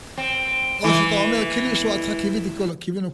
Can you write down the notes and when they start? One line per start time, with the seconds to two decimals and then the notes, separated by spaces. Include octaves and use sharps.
0.17 C4
0.84 E3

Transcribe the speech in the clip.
או שאתה אומר, כי לישועתך קיווינו